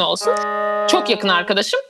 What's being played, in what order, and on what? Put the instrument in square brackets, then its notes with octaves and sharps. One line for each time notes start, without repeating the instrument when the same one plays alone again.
[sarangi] G#3 [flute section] D5 D#5 D#6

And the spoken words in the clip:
olsun. Çok yakın arkadaşım.